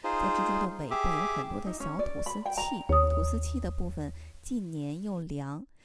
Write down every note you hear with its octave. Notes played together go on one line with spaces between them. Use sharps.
D#4 F4 G#4 C5
G4 G#4 E5 D6
D#4
C#4
D5
B5
G5
A#5
D#2 C#5 D#6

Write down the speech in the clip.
在蜘蛛的尾部有很多的小吐丝器，吐丝器的部分既黏又凉。